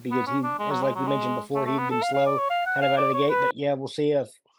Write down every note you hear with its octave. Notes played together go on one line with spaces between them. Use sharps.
B3
C#4
D4
G#3
F#3
G#3
F#3
G#3
A3
A3
B3
A4
F5
F5
D5
C#5
F5
F#5
F5
D5
C#5
B4